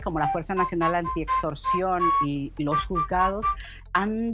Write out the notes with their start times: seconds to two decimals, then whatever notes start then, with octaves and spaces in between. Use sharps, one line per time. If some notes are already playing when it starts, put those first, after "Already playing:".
0.22 G5
0.57 C6
0.81 C#6
1.05 C6
1.29 C6
1.65 C6
2.00 C#6
2.72 D6
2.96 D6
3.19 C#6
3.43 D6